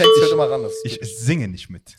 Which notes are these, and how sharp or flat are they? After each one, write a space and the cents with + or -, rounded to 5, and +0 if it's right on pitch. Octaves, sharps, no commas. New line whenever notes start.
A4 +15 C#6 +40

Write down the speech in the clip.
hängt sich halt immer ran. Das Ich singe nicht mit.